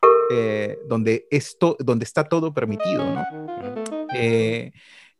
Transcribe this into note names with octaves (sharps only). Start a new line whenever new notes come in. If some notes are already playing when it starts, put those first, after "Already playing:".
G4 A4 A#4 E5 C#6
A3
D#5
C#4
F#5
D#3
F4
B3
A3
D#4
G5
A#4
E3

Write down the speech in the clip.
eh, donde, esto, donde está todo permitido, ¿no? Eh,